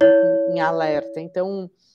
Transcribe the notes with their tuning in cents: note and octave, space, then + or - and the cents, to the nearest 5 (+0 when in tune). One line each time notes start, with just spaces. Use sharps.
E4 +0 C#5 +20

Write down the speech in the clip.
em, em alerta. Então,